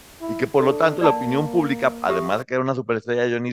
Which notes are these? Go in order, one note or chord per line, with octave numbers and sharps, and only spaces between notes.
E4
D4 A4
A#3 D5 A5
G4 E5 D#6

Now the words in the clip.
Y que por lo tanto la opinión pública, además de que era una superestrella Johnny